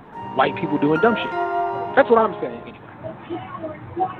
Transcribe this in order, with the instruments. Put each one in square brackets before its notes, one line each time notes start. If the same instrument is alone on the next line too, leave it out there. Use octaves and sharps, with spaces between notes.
[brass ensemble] B1 D3 G3 [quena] A#5
[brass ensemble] A#1 E4 C5 [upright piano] F6
[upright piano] F4 [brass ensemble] G4 F5
[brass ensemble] D3 G#3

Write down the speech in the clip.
white people doing dumb shit. That's what I'm saying anyway.